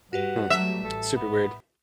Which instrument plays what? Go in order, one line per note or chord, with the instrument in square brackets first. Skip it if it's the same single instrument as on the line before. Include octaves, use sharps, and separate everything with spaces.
[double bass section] G2 [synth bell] F#4 G4 B4 [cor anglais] F#5
[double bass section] F#3 G3 A3 [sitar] E5
[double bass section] A1 [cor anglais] A4
[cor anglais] B3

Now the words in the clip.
Hmm. Super weird.